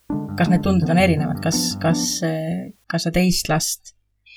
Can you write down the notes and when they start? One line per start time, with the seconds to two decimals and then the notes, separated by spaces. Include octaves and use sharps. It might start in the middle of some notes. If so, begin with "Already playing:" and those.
0.10 D3 G#3 D4
0.28 G2
0.46 D3 G#3 D4
0.64 F2
0.82 D3 F3 B3
0.99 F2
1.17 D3 F3 B3
1.35 G2
1.53 F3 B3 D4
1.71 G2
1.89 F3 B3 D4